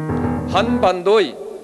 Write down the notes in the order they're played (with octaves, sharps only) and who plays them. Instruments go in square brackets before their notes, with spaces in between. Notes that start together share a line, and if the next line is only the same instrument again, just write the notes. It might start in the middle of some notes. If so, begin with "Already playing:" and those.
Already playing: [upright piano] D#3
E1
E1
E1
E1
B3